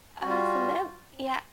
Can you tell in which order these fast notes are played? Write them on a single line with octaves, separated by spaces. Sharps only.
F#4 G3 F4